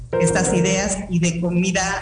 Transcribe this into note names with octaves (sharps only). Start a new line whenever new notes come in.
F3 A#4 C5
G#1
D3 A#4 C5